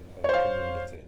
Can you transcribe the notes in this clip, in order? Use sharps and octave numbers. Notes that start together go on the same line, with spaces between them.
C5 C#5 F5